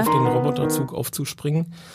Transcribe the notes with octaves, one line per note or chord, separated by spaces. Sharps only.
D#3 A#5 C6
B3
B3
D#3